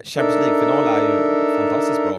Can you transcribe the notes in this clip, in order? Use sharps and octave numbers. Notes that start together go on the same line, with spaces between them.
D4 D#4 A4 A#4 D5 E5